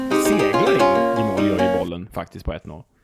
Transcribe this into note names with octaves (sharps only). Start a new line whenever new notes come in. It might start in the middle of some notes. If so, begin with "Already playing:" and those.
Already playing: C4
G#3 D#4 G4
D#4 G4
G#3
D#4 G4
C#4 F4
G4
C3
C#4 F4
A#3
C#4
G3 D#4
A#3 C#4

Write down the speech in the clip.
Seglar in i mål gör ju bollen faktiskt på 1-0.